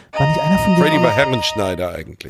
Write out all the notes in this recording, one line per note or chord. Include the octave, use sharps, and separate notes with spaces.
D#5 A#5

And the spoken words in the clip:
war nicht einer von denen Freddy war noch, Herrenschneider eigentlich.